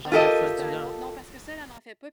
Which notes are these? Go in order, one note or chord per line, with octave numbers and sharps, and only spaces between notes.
F4 G4 A4 A#4 D#5